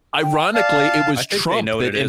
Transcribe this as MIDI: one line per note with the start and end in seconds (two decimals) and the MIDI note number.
0.23 0.44 79
0.55 0.96 74
0.55 1.10 77
0.55 1.10 81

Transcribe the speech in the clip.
ironically, it was Trump that it is.